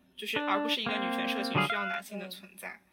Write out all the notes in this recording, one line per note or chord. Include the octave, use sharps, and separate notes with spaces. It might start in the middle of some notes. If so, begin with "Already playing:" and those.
D4
A#3 C4
D3 F#3 G3 G#4 F5
F5 F#6